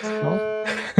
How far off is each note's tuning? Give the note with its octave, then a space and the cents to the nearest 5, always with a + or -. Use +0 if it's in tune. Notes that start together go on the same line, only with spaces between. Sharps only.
A3 -40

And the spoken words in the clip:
¿no?